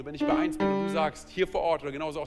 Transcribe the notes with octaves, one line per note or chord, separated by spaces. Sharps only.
D4
D#4
G3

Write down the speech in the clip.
Und wenn ich bei eins bin und du sagst, hier vor Ort oder genauso auch